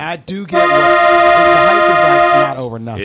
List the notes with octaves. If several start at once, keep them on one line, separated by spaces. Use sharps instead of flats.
F4 D#5 F5